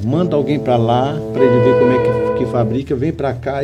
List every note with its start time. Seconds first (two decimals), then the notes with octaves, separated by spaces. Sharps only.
0.12 A2
1.38 B4